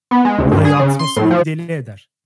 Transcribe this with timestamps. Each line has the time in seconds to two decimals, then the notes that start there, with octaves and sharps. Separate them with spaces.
0.11 B3
0.25 G#3
0.39 D2
0.52 G2
0.65 G#4
0.79 C#3
0.99 C6
1.16 A2
1.31 F3